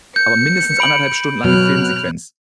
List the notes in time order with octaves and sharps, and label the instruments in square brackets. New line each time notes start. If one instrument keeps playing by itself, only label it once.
[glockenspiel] G6 [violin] C#7
[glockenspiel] B5 D7 F#7
[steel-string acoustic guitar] B2 F#3 [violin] F6 F#6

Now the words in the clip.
aber mindestens anderthalb Stunden lange Filmsequenz.